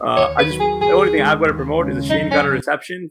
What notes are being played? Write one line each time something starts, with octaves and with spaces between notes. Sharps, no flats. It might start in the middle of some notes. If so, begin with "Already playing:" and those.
D#2 C#5
B4
D#3 F#3
G#4
D#2 G#4
D#3 G#3
D#2
C#3 G#3 C#4
F#2 D#4
C#4
C#3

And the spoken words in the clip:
Uh, I just the only thing I've got to promote is Achane got a reception.